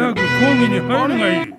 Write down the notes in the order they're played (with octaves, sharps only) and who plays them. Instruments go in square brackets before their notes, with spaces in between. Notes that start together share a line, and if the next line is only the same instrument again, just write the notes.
[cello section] E2 B2 B3 B4
E4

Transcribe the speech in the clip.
早く講義に入るがいい。